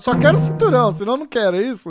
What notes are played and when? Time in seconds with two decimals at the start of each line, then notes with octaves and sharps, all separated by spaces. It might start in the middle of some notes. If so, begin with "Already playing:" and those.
0.08 B3
0.13 F3
0.18 D#3